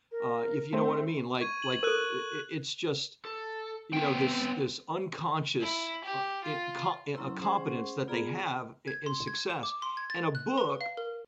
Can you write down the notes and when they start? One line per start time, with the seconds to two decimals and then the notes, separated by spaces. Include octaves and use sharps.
0.12 A#4
0.73 A3 C4 C6
1.41 C#6 G#6 D#7
1.62 F#7
1.83 A4 A#4 F#6 D#7
3.25 A4
3.93 B3 C4 E5 G5
5.60 E4
6.05 G4
6.44 F4
7.15 F#3 C#4 E4 A#5 C6 E6
7.40 C#4 G#4 C5 F#5 C6 C#6
8.08 B3 F4 G#4 D5 A#5 B5
8.88 G#6
9.06 C6
9.27 G#6
9.50 E7
9.63 D6
9.82 C6
9.97 G#6
10.10 A6
10.35 F#6
10.58 B4
10.81 F5
10.97 A#4